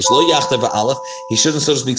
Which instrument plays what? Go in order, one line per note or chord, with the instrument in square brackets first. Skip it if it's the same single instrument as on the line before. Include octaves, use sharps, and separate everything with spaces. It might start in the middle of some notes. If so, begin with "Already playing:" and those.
[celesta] C5 A5 B5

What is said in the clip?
He shouldn't, so to speak,